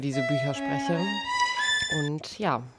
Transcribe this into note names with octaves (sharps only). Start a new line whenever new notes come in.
E5
C#4
A#5
B5
A6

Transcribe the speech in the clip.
diese Bücher spreche. Und ja,